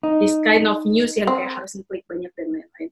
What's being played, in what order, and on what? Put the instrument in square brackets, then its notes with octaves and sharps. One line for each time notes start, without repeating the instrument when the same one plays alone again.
[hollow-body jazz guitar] D#4
[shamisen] C4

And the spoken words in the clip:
this kind of news yang kayak harus ngeklik banyak dan lain-lain.